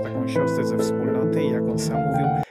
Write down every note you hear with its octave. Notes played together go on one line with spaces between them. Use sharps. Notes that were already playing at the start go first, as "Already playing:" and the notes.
Already playing: A2 C5
C4
E3 B4
A3
A2 A4
C4
A4
E3
B4
A3
D#2
D#2
F5
C#3 G5
F#5